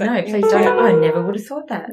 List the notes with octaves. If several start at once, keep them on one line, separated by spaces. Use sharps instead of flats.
A4
F#4
B4
A#4